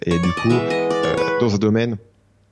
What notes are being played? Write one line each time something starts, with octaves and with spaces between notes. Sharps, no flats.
C#5
D5
D#5
E3 G#3 B3 E5
D#5
D5
C#5
B4